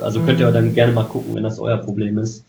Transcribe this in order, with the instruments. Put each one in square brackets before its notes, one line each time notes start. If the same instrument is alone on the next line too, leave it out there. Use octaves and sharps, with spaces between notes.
[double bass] E3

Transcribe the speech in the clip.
Also könnt ihr dann gerne mal gucken, wenn das euer Problem ist.